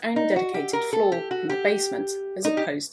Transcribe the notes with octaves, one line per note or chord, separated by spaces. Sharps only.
D#4
F#4
G4
A#4
A4
G4
F#4
G4
D#4
G4